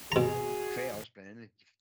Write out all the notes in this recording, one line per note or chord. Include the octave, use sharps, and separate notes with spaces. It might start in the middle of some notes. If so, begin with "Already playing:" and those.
B2 F#4 G#4 A#5